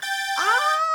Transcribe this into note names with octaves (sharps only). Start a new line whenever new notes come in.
G5 G6 A6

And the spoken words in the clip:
阿